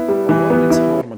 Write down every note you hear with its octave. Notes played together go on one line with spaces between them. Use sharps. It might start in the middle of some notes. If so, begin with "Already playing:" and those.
Already playing: B3 E4
G3
E3
B3
E4